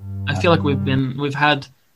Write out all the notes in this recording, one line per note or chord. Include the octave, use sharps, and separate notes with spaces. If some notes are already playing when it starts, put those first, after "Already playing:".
Already playing: G2
G3